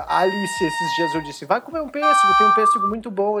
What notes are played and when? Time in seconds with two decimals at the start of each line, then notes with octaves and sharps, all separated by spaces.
0.10 A#5
2.02 G5 D6